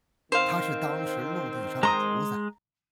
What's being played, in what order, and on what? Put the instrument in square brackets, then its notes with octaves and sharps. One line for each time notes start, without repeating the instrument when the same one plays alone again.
[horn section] D#3 C4 [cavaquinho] C5 F5
[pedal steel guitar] G#3 C6 D#6 [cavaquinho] A#5